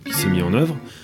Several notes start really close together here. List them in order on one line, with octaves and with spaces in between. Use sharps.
C#4 A#3 D3 F4 B3